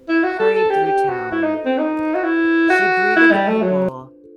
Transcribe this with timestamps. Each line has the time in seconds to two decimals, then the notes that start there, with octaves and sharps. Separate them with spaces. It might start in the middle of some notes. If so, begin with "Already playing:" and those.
0.09 E4
0.23 F#4
0.39 A4
0.55 A4
0.70 G4
0.85 G4
1.09 F#4
1.32 E4
1.43 D#4
1.66 C4
1.78 D#4
2.15 F#4
2.24 E4
2.70 F#4
3.16 E4
3.32 G3
3.48 A3
3.62 F#3